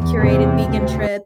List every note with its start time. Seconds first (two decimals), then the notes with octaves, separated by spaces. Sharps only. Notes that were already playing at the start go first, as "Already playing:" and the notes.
Already playing: E2
0.20 C3 C4
0.66 D2 C3